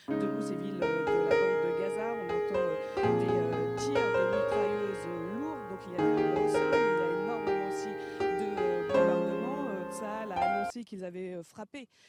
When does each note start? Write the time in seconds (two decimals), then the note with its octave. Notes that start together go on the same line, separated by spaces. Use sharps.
0.08 C#3 G#3 D#4
0.82 A#4
1.07 G#4
1.31 A#4
2.29 G#4
2.54 C5
2.97 G4
3.03 A#2 F3 C4 G#4
3.28 G#4
3.53 G#4
3.77 G#4
3.95 A#4
4.14 C5
4.33 C#5
4.52 G#4
5.98 D#3 A#3 D#4 G#4
6.17 G4
6.36 G#4
6.54 A#4
6.73 A#4
7.47 G4
8.20 G4
8.57 G#4
8.89 C#5
8.94 F3 G#3 C#4 C5
10.36 G5
10.42 F5